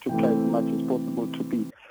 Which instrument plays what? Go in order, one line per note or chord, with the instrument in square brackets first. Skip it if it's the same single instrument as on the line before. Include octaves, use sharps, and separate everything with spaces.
[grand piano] C3 E3 A3 C4 G5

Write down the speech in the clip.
to try as much as possible to be